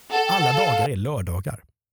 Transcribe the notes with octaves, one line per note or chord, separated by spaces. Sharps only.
A4 F#5
G5
F#5
F5